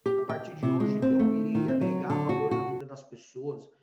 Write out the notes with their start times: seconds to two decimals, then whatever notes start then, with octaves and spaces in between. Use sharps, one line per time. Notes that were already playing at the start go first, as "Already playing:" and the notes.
0.06 G4
0.29 G5
0.63 C3
0.80 G#3
1.02 C4
1.19 A3
1.55 D#3
1.68 C4
1.81 F#3
2.10 D3
2.29 F#4
2.51 F#4